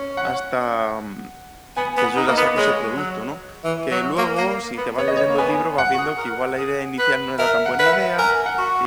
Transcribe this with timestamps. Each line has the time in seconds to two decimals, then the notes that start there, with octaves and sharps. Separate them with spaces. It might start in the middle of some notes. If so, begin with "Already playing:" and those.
Already playing: C#4
0.17 F#5
1.77 B3 G#5
1.97 B3
2.04 F#5
2.17 D#4
2.28 A#3 D#5
2.37 B3
2.57 G#3 C#5
2.97 F#3
3.64 E3
3.91 F#3
4.18 A#3
4.38 A#3
4.77 B3
4.98 B3 C#5
5.08 D#5
5.17 C#5
5.29 A#3
5.38 B3 G#5
5.78 F#5
5.94 F#4
5.98 G#4
6.18 A#4
6.58 G#4
6.99 B4
7.39 A#4 E5
7.66 F#5
7.79 B4
7.86 E5
7.93 F#5
8.19 A#4 G#5
8.46 F#5
8.58 F#4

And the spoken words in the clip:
hasta mm, que yo ya saco ese producto, ¿no? Que luego, si te vas leyendo el libro, vas viendo que igual la idea inicial no era tan buena idea, que